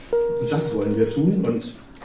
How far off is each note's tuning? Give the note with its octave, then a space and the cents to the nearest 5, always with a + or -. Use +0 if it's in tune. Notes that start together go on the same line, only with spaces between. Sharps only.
A#4 +15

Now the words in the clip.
Und das wollen wir tun. Und